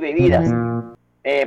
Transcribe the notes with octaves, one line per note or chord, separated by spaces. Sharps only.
C3
F2
E3
A#2